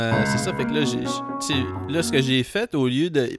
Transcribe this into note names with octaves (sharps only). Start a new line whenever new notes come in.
C#2
C#2
A#3
B2
C#4
C#4
F#2
F#2
A#3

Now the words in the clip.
euh, c'est ça, fait que là, là, ce que j'ai fait au lieu de.